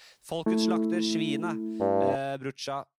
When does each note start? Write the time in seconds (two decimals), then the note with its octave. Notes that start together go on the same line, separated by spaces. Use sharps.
0.46 A3 E4
1.80 G2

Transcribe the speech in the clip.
Folkets slakter, Svinet. Eh, Brucha.